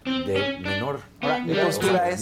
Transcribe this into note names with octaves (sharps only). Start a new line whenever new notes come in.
C4
C#4
D4
B3
G3
F#3